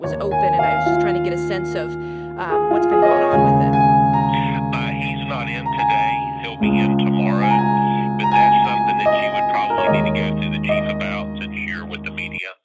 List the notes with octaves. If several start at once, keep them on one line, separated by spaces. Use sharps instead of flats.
D#2 D#3 A#3 C#5
G#5
G#5
F5
F4
G#4
F4
G#4
D#5
C#5
D#2 C#3 G#3 G#5
G#5
A#5
A#5
G#5
C#2 C#3 G#3
G#5
A#5
G#5
A#5
G#5
A#5
G#5
D#5
G#5
A#4
C#5
D#2 D#3 G#3 D#5
D#5